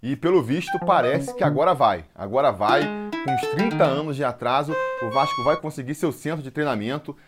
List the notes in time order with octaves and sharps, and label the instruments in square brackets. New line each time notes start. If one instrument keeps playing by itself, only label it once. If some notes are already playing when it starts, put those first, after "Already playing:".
[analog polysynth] G5
F3
D#5
C#3
B3
D3
[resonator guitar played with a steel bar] F4
G#3
E4
F#5
A4
G3
D#3
E2
[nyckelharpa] C5
C#6